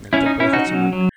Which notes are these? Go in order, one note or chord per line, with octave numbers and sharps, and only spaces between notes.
C#4 E4
D#4
C#4 E4
D#4 F#4
F#3
F#3